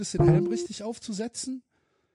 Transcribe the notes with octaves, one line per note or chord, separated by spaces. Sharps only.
D3 F4
D#3